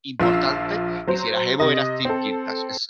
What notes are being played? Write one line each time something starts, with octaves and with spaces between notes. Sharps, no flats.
A#1 F3 F5 E6
F#3 C5
C3 D#5
C4 A4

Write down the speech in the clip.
importante y si eras emo eras Team Kirtash. Es,